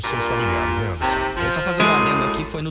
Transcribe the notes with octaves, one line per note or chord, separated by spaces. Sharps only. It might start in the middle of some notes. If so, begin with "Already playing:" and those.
G2 A#2
D#2 C3
F3
F#2 A2 G#3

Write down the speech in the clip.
seus familiares, né, Anderson? É, só fazendo um adendo aqui, foi no